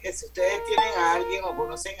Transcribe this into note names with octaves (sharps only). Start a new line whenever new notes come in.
A#4
A5
A#4
F4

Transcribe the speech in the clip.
que si ustedes tienen a alguien o conocen